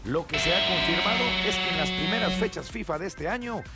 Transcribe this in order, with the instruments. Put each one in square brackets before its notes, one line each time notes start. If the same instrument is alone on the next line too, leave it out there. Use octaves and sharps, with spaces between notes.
[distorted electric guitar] F#3 E5